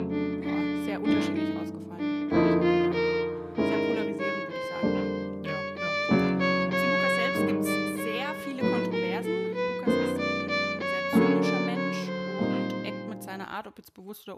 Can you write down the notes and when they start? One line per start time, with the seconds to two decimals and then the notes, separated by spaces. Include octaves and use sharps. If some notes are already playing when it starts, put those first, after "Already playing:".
Already playing: F2 C#3 F#3 A3
0.11 D4
0.43 D4
1.05 G2 E3 A3 C#4 D4
1.37 D#4
2.00 D4
2.31 F2 D3 F3 A#3 D#4 E4
2.63 F4
2.94 A#4
3.57 G#2 D#3 G#3 C#4 E4 A#4
4.20 C#5
4.52 C5
4.83 F2 D3 G3 A#3 D4
5.46 C#5
5.77 D5
6.09 E2 C#3 F#3
6.40 C#5
6.72 C#5
7.35 G#2 D#3 G3
7.66 D5
7.98 C#5
8.61 A2 F#3 B3 D#4 B4
8.93 A#4
9.24 A4
9.55 B4
9.86 F#2 D#3 F#3 B3 C5
10.19 D5
10.50 D5
10.81 C#5
11.13 D3 F#3 A#3 C#4
11.44 D5
11.76 C#5
12.07 C5
12.39 A#2 G3 C4 D#4